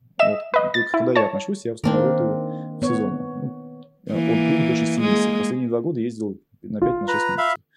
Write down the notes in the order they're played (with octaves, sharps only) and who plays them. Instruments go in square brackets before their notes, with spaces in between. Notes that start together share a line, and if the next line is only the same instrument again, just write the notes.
[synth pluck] D#5 E5 E7
B4 D#5
A6
E4
C#5 A5
[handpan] D#3 A#3 [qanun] C4 D4 A#4
[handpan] B3 C#5
[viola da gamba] E3 A#3
G#3 A#3
[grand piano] F4
[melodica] B4 A#5
E5 F5 B5